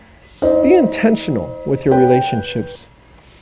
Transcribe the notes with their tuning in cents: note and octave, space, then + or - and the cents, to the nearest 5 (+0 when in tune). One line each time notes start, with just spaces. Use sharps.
D#4 +45 C5 +0 D#5 -40
B4 -10 G5 +0